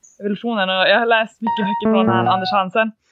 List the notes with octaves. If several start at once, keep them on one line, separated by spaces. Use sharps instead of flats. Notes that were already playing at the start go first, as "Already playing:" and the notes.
A#5
A3
A#2
F#5